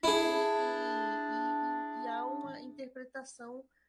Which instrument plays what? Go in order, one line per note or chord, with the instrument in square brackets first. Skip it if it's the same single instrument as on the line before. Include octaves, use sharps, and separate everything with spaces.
[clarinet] D4 [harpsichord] E4 G#4